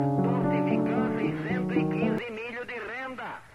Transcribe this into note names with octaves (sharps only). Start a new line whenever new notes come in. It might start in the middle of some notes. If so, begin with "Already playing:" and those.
Already playing: C#3 D4
F#3
D4
A3
A3
D#3
F#3
D#3
A3